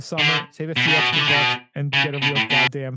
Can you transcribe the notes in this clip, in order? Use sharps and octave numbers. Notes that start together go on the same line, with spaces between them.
D3
B2
C#3
B2
E3
D3
C#3
B2
C#3
B2
A2
B2